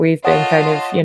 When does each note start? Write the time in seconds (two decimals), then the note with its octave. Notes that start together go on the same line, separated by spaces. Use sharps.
0.25 F4 C#5 D#5 F#5 A5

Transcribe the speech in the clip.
we've been kind of, you